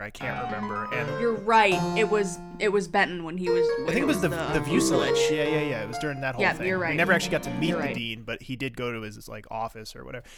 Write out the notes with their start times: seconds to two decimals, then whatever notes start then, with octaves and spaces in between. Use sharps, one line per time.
0.20 C#2
0.36 F#5
0.49 G#3
0.63 B5
0.76 D#6
0.92 D3
1.08 C5
1.72 F3
3.47 A#4
3.69 C#5
4.00 D2
4.49 D3
4.70 C2
4.93 C#3
5.07 A#4
5.46 D3
5.93 F5
6.39 C3 D#3 E3 G#4
6.63 A2 C#3 C#4
6.98 F2 D3 G3 A#4 D#5
7.21 F#3 C4 F4 B4 D5
7.45 A#3 B3 D4 D#4 C#5
7.67 F#3 A3 A#3 C4 C#4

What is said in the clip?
I can't remember. And you're right. It was it was Benton when he was. When I think it was the the, uh, the, Vucelich. Yeah, yeah, yeah. It was during that whole Yeah, thing. you're We right. never actually got to meet You're the right. dean, but he did go to his like office or whatever.